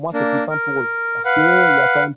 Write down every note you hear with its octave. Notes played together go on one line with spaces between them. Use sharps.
A#3 D4
A#4
B4 F5 F#5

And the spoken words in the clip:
moi, c'est plus simple pour eux. Parce qu'il y a quand même